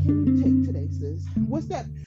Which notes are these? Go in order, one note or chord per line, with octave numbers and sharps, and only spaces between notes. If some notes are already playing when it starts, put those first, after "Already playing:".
Already playing: F#2 D3
D4
C4
C4
D2 C3 A3